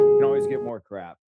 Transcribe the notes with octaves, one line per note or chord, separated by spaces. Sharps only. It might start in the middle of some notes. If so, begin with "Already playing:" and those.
Already playing: G#4